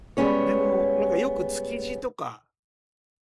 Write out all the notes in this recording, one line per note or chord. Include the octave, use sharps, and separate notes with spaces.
G3 G#3 B3 C#4 C#5